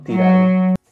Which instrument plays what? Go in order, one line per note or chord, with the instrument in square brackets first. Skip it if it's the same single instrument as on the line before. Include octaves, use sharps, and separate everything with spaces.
[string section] F#3